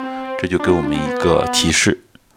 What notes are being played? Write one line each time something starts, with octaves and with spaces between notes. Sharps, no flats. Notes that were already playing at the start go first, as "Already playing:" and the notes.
Already playing: C4
D4
F4
D4
C4
B3